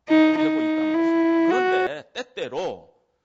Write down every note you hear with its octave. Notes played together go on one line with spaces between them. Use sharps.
D#4
D#4
E4
F#4